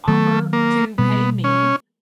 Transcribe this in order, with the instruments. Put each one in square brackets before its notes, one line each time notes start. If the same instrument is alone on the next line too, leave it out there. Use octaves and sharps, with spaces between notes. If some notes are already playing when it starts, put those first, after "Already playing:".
[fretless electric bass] D#3 F#3 B3 [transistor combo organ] A3
[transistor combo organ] A#3
[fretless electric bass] B2 G3 A#3 [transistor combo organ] B3
[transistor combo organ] C#4